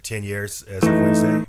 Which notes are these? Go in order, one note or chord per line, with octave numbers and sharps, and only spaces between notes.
E3 A3 D#4